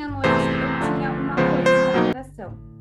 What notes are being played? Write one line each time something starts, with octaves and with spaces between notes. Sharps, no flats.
E2 C3 E3 A3 C4 C5
D3 F3 A3 D4 F4
C#2 C#3 F3 G#3 B3 C5
C5
B2 F#3 A#3 D#4